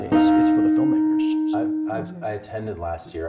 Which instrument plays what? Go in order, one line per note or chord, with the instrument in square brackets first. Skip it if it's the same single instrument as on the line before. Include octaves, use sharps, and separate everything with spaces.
[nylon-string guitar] D#4 D#5 F5